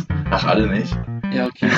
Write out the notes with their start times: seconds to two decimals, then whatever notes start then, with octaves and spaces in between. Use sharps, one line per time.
0.10 F2 D3 D#3
0.25 C2 F3
0.42 C3 F3
0.59 C2
0.74 C3
0.91 A#1
1.07 A#2
1.23 G3